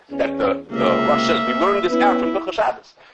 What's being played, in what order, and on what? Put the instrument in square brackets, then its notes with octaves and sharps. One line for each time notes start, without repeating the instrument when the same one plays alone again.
[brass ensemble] E2 C#4
[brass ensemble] C#2 C3 [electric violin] A#3 E5
[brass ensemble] B3 C#4 B4 [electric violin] E4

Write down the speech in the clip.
that the, the Rosh says, we learned this out from Hilchah Shabbos.